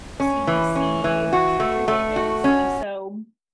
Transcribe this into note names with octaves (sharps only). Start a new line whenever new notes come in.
C#4
E3
C#4
E3
F#4
A3
A3
F#4
C#4